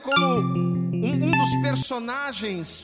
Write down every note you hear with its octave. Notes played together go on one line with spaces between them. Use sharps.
F6
F3 D6
C3
F3
C3
F3
C3
C3 A5
C3